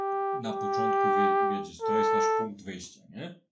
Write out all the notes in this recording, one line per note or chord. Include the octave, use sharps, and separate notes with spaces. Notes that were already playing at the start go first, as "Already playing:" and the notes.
Already playing: G4
G4
A4